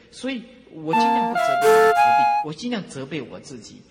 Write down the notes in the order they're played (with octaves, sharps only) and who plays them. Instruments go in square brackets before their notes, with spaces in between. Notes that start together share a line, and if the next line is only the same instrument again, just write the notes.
[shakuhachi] A#3 [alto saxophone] A5
[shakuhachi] E5 [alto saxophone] F5
[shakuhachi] A4
G#5